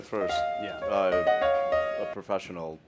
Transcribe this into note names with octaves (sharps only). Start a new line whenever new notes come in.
D#5
F5
D#5
C#5
D#5
D#5 F#5
C#5 F5
D#5